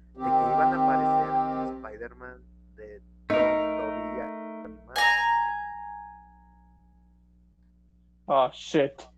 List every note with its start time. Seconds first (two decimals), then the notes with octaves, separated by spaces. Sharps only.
0.17 D#3 C4 G4
3.30 A3 D#4 A#4
4.96 G#5 A#5